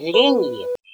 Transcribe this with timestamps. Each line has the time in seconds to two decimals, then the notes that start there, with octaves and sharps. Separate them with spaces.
0.14 B4